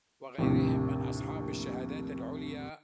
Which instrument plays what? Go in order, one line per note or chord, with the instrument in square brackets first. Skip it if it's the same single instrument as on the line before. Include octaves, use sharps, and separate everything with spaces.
[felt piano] A#1 D#2 A2 C3